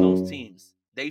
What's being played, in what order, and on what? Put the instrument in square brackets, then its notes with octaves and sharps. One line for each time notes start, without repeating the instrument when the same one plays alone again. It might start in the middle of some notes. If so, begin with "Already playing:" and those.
Already playing: [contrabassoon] F#2